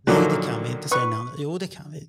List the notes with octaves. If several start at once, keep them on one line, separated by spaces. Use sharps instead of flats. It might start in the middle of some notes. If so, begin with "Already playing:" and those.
A#2 D3 D#3 F3 F#3 A#3
B4 C#6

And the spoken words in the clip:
Nej, det kan vi inte, säger den andra. Jo, det kan vi.